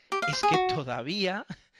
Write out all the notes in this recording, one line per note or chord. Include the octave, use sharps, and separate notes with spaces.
G4
F5
C5
G#4
F#4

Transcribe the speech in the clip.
es que todavía